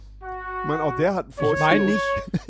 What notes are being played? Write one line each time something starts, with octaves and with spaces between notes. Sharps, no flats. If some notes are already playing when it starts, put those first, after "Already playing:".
F#4
C#5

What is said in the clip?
Ich meine, auch der hat ich Fäustel, meine und, nicht.